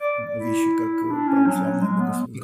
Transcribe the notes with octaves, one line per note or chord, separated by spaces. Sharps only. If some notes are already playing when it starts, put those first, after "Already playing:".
Already playing: D5
E4
E4
D4
C#4
F#3
G#3
B3